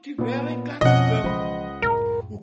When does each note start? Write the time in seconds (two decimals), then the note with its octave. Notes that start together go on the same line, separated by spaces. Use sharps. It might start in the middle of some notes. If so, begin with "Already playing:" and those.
0.18 A#2 B3
0.81 F2 B2 F3 C#4 D#5 F#5
1.24 C#2 E3 F3 C5 B5
1.82 F#2 A2 A#4